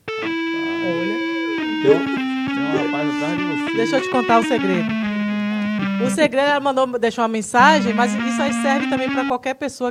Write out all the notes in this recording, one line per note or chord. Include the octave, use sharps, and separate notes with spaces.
A4
E4
D#4
C#4
C#4
C4
C#4
D4
D4
E4
F#4
F#4
E4
D#4
C#4
A3
A3
G#3
G3
G3
G#3
A#3
A#3
C4
C4
C#4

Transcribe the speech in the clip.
Rapaz. olha. Tem um, tem um rapaz atrás de você. Deixa eu te contar o segredo. O segredo, ela mandou, deixou uma mensagem, mas isso aí serve também para qualquer pessoa